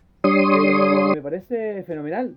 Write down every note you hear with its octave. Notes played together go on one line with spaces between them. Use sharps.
G3 D4 C#5 C6 D#6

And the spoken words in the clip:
Pero me parece fenomenal.